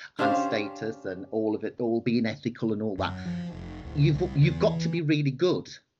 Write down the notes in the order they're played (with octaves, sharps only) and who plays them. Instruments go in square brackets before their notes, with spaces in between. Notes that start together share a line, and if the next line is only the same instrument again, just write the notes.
[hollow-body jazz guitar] C#4 D4 G4 C5 F5
[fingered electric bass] F#2
F3
F1
D1
C2
E2
E3